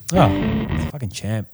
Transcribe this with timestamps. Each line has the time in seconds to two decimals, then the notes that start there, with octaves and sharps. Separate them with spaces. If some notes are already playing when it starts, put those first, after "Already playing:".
0.15 F#1 G3 D4
0.40 D1 G#1 C#2 A3
0.68 F#1 D#2